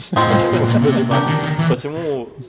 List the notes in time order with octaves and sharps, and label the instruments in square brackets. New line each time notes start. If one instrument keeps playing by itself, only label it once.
[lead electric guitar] A2 [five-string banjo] F3 G#3 C4 F4
[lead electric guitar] G#2
B2
A#2
C#3
C3
[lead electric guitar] C#3 [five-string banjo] D4 G4 A#4
[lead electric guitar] D#3
D#3
E3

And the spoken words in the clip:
Потому что, типа, почему